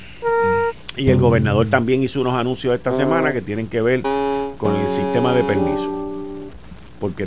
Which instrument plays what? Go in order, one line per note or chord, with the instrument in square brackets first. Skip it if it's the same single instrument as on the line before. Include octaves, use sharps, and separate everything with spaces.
[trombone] A#4
[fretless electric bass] F#2 C3 G3
[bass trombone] C3
[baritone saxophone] C#3
[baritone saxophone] C#3 [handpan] F#3 C#5
[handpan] D4 G4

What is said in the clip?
Y el gobernador también hizo unos anuncios esta semana que tienen que ver con el sistema de permiso. Porque